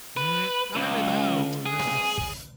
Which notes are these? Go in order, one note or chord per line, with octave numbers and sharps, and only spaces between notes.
B4
C#2
G#4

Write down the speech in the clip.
C'est quand même étrange.